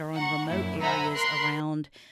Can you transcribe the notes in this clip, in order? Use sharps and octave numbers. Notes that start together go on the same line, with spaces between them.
F#5 A#5 C#6
A#1 F#2 E4
C5 E5 F#5 G#5 A#5 B5
A#4 B5 C6 F#6 C7